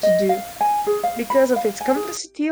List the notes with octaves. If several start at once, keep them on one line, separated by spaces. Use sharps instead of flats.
D#5
F5
G#5
G#4
F5
B5
F5
G#5
G#4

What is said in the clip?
to do because of its complexity,